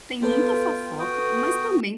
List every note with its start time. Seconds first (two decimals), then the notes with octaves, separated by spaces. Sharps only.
0.22 B3 F4 A4 B4 G5
0.99 F#4 G5 D#6